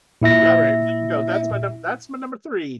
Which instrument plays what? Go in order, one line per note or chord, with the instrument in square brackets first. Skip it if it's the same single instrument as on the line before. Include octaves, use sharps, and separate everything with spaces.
[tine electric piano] A#2 E4 E5 A#6